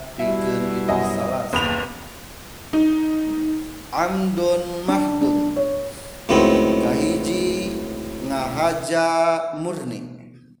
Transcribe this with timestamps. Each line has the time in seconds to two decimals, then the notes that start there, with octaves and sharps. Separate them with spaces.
0.19 B2 G3 E4 E5
0.89 F#2 D#5
1.53 F#1 D#2 B3 F7
2.73 D#4
4.88 D4
5.21 D4
5.56 C#5
6.29 C#2 F#2 A2 D#3 B3 C4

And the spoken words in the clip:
pikeun itu salasa. Amdun mahdun. Kahiji ngahaja murni.